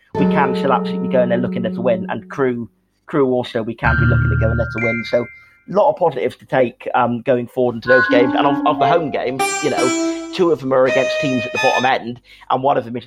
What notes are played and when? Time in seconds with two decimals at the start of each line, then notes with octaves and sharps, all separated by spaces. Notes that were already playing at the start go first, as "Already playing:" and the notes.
0.15 F#3 G#3 A4
3.85 D2 B2 F6 G6
3.97 D#2 A#2 D3
4.78 C7 D7
7.86 C6 F#6 G#6
8.08 C#4 D4
8.78 A4 F5 G5
9.39 G4
9.77 E4
10.87 D#5
11.55 A5 D#6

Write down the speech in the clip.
We can still absolutely go in there looking there to win, and Crewe Crewe also we can be looking at going there to win. So lot of positives to take um, going forward into those games. And of, of the home games, you know, two of them are against teams at the bottom end, and one of them is